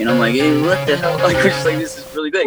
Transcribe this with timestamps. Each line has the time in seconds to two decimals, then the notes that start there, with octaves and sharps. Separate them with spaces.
0.08 C#3 C5
0.40 C3
0.63 D#3
0.71 C#3 C#5
0.87 F3 D#5
1.03 D#3 C#5
1.18 C#3 C5
1.34 C3 C5
1.50 C#3
1.65 C#3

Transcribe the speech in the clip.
And I'm like, hey, what the hell? Like, we're just like, this is really big.